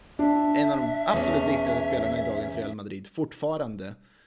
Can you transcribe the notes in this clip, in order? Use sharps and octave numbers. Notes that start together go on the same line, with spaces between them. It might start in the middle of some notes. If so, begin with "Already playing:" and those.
D4 E5
E2 C#4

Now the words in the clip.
en av de absolut viktigaste spelarna i dagens Real Madrid, fortfarande.